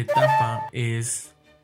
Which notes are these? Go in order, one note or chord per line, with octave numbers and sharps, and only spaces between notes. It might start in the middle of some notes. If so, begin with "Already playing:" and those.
D5
A#5
D#5
A5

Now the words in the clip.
etapa es